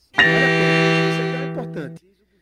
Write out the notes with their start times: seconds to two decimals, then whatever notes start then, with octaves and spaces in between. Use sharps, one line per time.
0.18 E3 G4 A6 A#6 F7